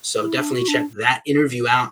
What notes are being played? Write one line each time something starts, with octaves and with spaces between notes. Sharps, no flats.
E4
D4
F#4
D4